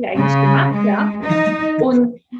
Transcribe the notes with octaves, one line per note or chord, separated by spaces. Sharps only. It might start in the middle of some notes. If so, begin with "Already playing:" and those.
C#3
G#3
D#4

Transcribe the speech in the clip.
hier eigentlich gemacht, ja? Und